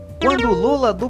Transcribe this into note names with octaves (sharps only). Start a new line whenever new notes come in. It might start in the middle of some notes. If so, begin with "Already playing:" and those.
E4
F#4
A#4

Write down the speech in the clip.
quando Lula do